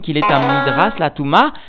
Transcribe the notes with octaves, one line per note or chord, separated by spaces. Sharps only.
G#3
D#3
A3
B3
C#4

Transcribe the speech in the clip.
qu'il est un midras, la touma,